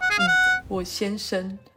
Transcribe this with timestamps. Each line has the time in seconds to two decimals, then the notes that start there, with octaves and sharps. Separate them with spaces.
0.02 F#5
0.10 G#4
0.19 F5
0.27 F#5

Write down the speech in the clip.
：“嗯，我先生。”